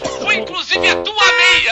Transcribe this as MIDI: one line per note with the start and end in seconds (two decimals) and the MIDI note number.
0.01 0.51 36
0.75 1.03 41
1.21 1.55 70
1.21 1.56 71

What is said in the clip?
Foi mundo- inclusive a tua meia!